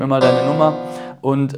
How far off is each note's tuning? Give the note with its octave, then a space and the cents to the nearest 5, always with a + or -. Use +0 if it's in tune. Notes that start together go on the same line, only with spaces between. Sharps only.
F3 +0 B3 +0 D4 +0